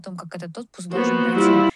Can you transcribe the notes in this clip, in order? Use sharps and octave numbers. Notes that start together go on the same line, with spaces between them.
A#3 B3 F#4 C5
G3 E4 F4